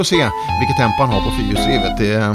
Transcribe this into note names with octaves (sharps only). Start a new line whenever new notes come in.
C4 A4 A5 B5
F2 G#5
D#1 C4
G#3 C4 E4 F5 F#5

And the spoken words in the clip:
att se vilket tempo han har på fyrhjulsdrivet.